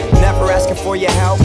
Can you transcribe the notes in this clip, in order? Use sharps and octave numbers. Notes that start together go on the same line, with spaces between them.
F#3 G#4
C4 D#4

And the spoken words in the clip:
Never asking for your help.